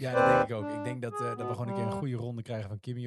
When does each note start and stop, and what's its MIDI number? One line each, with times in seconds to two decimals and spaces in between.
0.13 0.42 39
0.13 0.42 60
0.13 0.42 71
0.13 0.42 72
0.13 0.42 74
0.59 0.92 62
1.11 1.34 68
1.35 1.52 47
1.35 1.52 59
1.62 1.99 55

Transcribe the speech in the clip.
Ja, dat denk ik ook. Ik denk dat, eh, dat we gewoon een keer een goede ronde krijgen van Kimi